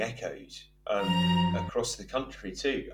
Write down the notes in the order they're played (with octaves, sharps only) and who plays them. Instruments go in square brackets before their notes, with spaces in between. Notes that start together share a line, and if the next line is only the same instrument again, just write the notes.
[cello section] F#2 F3 [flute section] A#5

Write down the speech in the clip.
echoed um, across the country too.